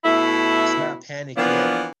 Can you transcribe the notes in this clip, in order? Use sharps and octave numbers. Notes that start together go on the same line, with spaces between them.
B2 A3 E4
E3 F3 A#3 B3 D4